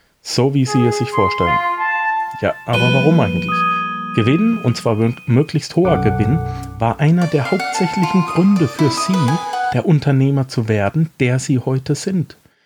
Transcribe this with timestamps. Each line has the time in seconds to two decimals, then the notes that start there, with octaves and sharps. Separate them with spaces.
0.68 G#4
1.13 C6
1.47 F4
1.79 A5
2.73 F3 G3 A#3 B4 D#7 G7
3.49 D#6 G#6
5.85 B1 F#2 A4 F#5 D6
7.21 D5
7.45 F5
7.59 F#5
7.74 A5
8.03 F4
8.28 D#6
8.56 D5
8.79 E4
8.97 D#6
9.13 B4
9.28 G#5
9.53 F#5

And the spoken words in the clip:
so wie sie es sich vorstellen. Ja, aber warum eigentlich? Gewinn, und zwar möglichst hoher Gewinn, war einer der hauptsächlichen Gründe für Sie, der Unternehmer zu werden, der Sie heute sind.